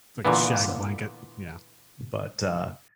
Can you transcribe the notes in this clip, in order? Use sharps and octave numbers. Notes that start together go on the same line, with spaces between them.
A#2 D3 E3 B3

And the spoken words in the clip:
It's like a shag So- blanket. Yeah. but uh,